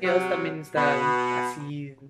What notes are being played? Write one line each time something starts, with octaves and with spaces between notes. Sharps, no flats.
C3 F#3
B2 B3